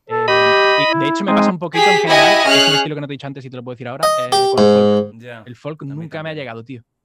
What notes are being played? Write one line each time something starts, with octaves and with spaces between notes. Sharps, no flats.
A4
G4 D#5 B5
E4
G#3 C4 D#4
G4 G#4 B6
E4 G4 D#5 E5 F#5 G#5
C#4 G#4 F6 F#6
D#5
G4
G#2